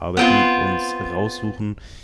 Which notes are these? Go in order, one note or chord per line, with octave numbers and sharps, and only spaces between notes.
B3 C4 F4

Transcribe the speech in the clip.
arbeiten, uns raussuchen,